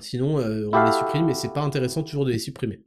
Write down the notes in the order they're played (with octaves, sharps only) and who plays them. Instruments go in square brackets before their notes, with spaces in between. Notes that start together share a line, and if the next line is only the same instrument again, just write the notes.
[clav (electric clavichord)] E4 F#4 G4 A4 E5 F5